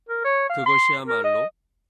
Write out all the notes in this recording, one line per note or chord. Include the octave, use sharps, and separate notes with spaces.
A#4
C#5
F5
C6
A#4
D#5